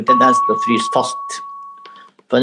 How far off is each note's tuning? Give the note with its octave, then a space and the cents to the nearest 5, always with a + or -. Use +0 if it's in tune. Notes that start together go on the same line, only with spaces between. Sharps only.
C#6 +10